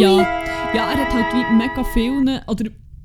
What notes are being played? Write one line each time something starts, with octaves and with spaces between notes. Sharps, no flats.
E4 G#4 F5 B5